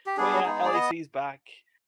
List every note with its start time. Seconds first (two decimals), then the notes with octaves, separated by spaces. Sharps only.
0.06 G4
0.17 G3 B3 D4 G#4
0.45 G#3 B3 D#4
0.66 D5
0.73 B3 D#5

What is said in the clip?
But yeah, LEC's back